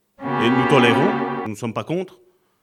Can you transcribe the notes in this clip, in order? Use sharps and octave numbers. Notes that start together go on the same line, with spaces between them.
C#3 A#3 B3 C#4 F#4 G4